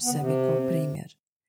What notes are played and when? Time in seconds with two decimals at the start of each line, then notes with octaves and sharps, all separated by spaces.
0.03 B3
0.11 D3
0.18 C3